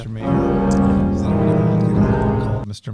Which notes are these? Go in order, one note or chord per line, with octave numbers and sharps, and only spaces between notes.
F1 C#2 F3 G3 A#3 C#4
A#2 D#3 E3 G3 G#3
G#1 C#2 A2 C3 G#3